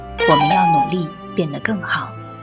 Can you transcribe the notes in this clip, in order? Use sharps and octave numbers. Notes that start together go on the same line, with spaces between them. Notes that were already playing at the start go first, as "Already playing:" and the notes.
A#4
B5
G5
G#5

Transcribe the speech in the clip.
我们要努力变得更好，